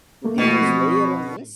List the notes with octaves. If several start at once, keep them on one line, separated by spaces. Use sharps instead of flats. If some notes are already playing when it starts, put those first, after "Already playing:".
A3 A#3
B2
F3 C4